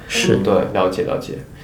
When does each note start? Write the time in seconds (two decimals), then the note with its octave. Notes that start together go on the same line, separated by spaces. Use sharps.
0.15 A#3
0.23 F#3
0.32 G2